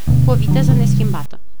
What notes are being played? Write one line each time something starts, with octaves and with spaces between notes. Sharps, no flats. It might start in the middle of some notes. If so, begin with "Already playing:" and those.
D2 B2
D3 F#3
C3 D#3 F#3 G3